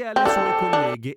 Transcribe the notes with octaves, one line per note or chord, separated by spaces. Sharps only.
C4
D4 A4
D4